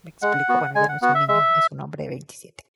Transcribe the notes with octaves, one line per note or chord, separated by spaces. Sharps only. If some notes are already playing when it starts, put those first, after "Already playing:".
G#3 F#5
B3 F#4
G#3 G#5
F#5
B3 F#4 F#5
E5
G#3 E5